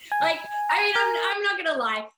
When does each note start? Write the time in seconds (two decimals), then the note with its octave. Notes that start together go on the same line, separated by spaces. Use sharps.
0.12 G#5
0.69 A#5
0.79 G#5
0.95 A#4